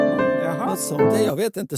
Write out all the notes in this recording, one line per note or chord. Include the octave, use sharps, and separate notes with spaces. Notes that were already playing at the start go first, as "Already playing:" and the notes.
Already playing: D3 A3 C4 D5
C5
A2 A3 C4 A4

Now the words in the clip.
Någon, jaha. Något sånt. Ja, Jag vet inte.